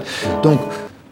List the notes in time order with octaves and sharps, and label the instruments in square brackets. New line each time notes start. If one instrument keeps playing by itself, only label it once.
[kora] G#2 D3 E3 D4
B4